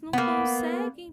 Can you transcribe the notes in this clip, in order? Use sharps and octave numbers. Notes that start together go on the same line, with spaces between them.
A#3 B3